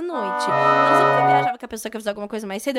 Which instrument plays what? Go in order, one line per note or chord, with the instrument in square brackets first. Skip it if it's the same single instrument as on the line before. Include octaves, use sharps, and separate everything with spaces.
[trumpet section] B3 D4
[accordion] C#3 [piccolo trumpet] D#5 [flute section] E6
[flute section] F#5